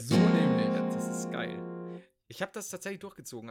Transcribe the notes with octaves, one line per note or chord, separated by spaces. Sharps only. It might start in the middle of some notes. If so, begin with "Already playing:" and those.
F3 G#3 A#3 C4 F4 F#4